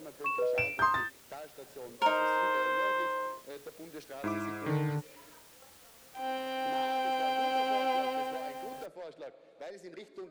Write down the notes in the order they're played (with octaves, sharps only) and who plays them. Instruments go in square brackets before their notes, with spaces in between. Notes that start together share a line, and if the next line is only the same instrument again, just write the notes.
[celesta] C#6 E7
B4 D#5
[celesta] D7 [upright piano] E7
[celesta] A#5 D#6 [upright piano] C6 G6
[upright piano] A6
[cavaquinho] D#4 A#4 [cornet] C5
[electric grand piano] G#2 E4 D6
[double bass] D3 [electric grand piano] D#3
[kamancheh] C4 G5